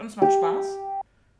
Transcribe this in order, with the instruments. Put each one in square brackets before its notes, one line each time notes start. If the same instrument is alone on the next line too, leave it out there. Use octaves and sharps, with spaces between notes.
[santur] G4